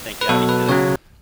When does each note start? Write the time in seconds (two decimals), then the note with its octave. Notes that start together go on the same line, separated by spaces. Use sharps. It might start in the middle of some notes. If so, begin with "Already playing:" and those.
0.21 B4
0.29 B2 F#3 A4
0.49 B4
0.69 C#3 F#3 C#5